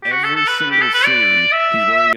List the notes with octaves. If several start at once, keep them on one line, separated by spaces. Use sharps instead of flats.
G4
F#4
A4
A4
B4
B4
G4
A4
B4
D5
E5